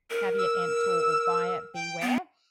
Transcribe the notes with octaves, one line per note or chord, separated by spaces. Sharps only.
A#4
E6
G5
B3